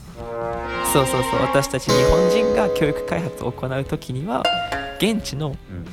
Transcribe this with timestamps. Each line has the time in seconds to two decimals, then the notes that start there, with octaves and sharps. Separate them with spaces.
0.16 A#2
0.63 C4 A#4
1.33 C#4
1.89 G#3 B3 C#4 D#4
4.45 F5
4.72 C#3